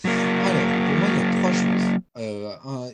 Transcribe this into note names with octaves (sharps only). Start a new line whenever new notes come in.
F#3 A#3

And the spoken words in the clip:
Alors, pour moi, il y a trois choses. Euh,